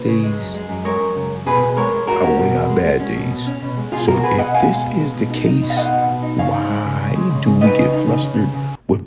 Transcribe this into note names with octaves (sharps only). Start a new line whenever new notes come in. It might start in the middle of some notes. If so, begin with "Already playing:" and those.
Already playing: B4
C#3
G#3
F#2
G#3
F#2
G#3 A#4 C#5
F#2
C#3
F#2
B2 G#4 B4
B2
G#3 A#4 C#5
G#3
G#3 F#4 A#4
C#4
B2
B2
G#3
G#3
C#4
B2
B2
C#4
B2
G#3
B2 F4 G#4
B2 F#4 A#4
B2 G#4 B4
B2 D#5 F#5
B2 F5 G#5
G#3
B2
G#3
B2
D#4
D#4
B2
F5
D#4 D#5 F#5
B2
B2
D#4
C#3 C#5 F5
D#4
G#3
C#3
C#3
G#3
C#3
C#3
D#4 B4 D#5
C#3
D#4
C#3
C#3
C#3
C#3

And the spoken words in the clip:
days outweigh our bad days. So if this is the case, why do we get flustered with